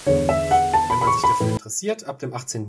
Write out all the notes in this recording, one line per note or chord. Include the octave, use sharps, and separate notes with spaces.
E2 D3 C#5
E5
F#5
A5
B5
B5
C#6
B5
A2 E3